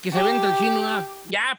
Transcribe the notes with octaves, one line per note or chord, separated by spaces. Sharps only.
G4